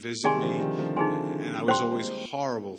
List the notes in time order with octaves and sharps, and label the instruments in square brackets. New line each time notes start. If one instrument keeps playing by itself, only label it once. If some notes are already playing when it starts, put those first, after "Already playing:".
[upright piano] C3 D#3 [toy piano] D#4 G#4 D5 G#5 C6
[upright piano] G3
D3 F3
D#3 G3
D3 F3
[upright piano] D3 F3 [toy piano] D#4 G#4 D5 G#5 C6
[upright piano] G3 A#3 [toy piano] C5 G5 C6
[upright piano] G#3 C4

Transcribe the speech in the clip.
visit me, and, and I was always horrible